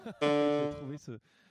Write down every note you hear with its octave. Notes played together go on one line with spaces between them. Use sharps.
D3